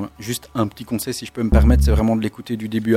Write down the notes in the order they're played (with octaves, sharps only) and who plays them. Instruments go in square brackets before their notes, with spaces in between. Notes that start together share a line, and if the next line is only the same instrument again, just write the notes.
[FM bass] C#2